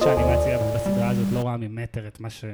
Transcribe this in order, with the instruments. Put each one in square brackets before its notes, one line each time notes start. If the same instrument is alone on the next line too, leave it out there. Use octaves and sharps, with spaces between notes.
[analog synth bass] F4 [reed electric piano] A4 C5 D#5
[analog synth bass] D#2 [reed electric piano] D5 G#5
[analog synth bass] A2
G3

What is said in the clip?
שהאנימציה בסדרה הזאת לא רואה ממטר את מה ש...